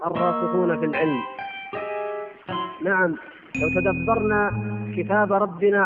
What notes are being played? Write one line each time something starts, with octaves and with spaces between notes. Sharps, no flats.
A#3 D#5 C#6 E6
G4 C5 G5 B5
G5
G4 G#4 D#5 E5 G#5
F#3 E4 C6
E1 C4 D#7
A2 G#3